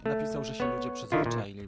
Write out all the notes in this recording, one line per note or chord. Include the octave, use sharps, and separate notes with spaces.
A3
B3 C#5
D3 D#3 E4 F4
A#2